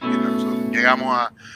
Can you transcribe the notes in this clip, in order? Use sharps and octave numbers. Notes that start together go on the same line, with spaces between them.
B2 A3 C#4 E4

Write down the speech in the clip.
entiendes? Nosotros llegamos a,